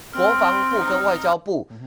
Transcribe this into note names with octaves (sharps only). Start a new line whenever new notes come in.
C4 F6
D#4
F6